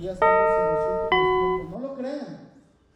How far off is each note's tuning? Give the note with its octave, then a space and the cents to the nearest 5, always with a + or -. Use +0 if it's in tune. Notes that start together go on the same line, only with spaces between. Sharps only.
A4 +45 D#5 +5
F#4 +0 B5 +30